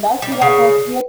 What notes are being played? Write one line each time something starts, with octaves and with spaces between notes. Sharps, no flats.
G3
A#3
C#3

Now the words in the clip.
das wieder passiert,